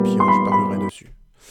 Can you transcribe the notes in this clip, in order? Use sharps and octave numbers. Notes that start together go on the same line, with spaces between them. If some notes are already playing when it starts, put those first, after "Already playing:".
Already playing: A#2 G3 B3
C6
B5
B5